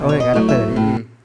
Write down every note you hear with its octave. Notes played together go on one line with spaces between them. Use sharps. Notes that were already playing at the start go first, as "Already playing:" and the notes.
Already playing: B2
C#5
D#5
F#3 A3 E4
E5
A2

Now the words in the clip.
Oh ya karakter ya? mm-mm.